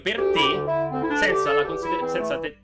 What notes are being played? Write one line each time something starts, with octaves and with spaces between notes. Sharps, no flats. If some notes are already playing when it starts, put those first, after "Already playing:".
D2 G4
E4
G4
D3
E4
D2 C4
E4
D4
D3 G4
A4
E2 G4
E4
E3 C4
A3